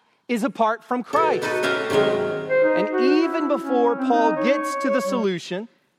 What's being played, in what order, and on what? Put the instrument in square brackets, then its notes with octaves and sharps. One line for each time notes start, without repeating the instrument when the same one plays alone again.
[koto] B2 A4
B3 D#4 F#4 A4 B4
C#4 G4 A#4 E5 F5 A#5
C3 D#3 F#3 G#3 A#4
[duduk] C5
D#4
F#4
E4
C#4
C4
D#4
C#5
G3